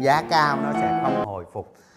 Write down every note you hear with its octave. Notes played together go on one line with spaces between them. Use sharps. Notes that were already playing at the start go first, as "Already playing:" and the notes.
Already playing: G5
A#2
F3 A3
E3 F#5
G#3 C4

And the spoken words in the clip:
giá cao nó sẽ không hồi phục.